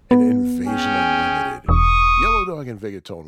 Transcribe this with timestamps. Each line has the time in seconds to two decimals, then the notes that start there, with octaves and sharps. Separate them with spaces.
0.11 B3
0.67 C#4 G#4 G5
1.69 E1 C#6 D#6